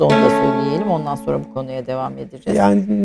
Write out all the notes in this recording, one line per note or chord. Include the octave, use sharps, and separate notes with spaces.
A3 C#4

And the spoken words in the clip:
Onu da söyleyelim. Ondan sonra bu konuya devam edeceğiz. Yani